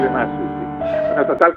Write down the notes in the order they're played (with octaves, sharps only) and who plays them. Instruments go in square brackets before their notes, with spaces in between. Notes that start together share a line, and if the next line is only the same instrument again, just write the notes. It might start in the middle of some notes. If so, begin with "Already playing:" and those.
Already playing: [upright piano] D#2 D3 G3 A#3 D4 [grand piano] F#5
[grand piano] E5
D#5
E5